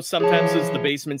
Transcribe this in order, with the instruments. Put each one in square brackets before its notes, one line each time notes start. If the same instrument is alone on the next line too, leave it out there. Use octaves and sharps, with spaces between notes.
[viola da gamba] E3 F3 C#5 [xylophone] G#4 A5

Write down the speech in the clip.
sometimes there's the basement